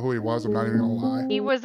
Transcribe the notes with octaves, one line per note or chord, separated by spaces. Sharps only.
D#4
G#3
A#2
C4
G#3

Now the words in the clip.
who he was. I'm not even gonna lie. He was